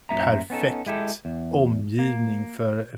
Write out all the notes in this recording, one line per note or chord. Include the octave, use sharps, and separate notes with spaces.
F#2 A#2 B3 E5 A#5
B3 C#4 D#4 A4
G#3 E4 G4 A4
E2
A#3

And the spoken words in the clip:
perfekt omgivning för,